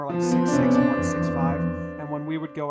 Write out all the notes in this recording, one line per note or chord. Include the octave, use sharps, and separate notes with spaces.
F3
B3
F3 C4
D4
C3 B3 C#4
C3 C4 D4
E2
E2
E2